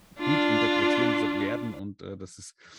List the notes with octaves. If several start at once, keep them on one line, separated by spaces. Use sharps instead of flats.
D4 F4